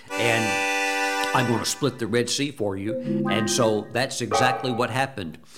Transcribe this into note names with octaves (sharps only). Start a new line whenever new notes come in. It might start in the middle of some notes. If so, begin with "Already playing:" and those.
D4 G4 B4
B3 C5
D3 G#3 E4 F4
G5 C6 D#6 G6 G#6
F4 A#6
A4 A#4 C#5 F5 G5 G#5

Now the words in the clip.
and I'm going to split the Red Sea for you. And so that's exactly what happened.